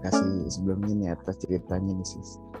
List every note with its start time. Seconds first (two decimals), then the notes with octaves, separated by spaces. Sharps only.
0.12 A3 C#4 D5 D6 F6 G#6